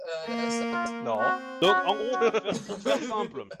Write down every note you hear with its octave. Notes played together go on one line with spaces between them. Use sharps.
A#3 A#4
F4
C4 F#4 C5
C#4 F#4 C#5
F#4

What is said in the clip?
à la salle. Non. Donc en gros, pour faire, pour faire simple,